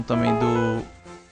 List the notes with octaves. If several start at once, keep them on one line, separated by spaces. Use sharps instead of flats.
E4
G#4
A4
B4